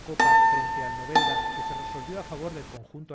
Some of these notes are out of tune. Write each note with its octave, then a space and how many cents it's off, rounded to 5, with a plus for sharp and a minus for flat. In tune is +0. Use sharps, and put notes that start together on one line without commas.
A5 +35
A5 +10